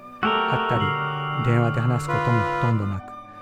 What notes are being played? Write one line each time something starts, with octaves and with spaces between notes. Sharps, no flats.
A3 F#4 G4 A#4 E6 F7
D3 F6 C7 F#7
F4 B4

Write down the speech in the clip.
会ったり電話で話すこともほとんどなく